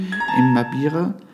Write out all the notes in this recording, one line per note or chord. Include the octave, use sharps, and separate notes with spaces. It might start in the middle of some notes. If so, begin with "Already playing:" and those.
G#6
A#5
A5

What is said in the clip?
in Mabira,